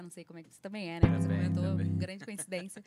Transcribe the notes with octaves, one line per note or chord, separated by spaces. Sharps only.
G2 E3 F3 C4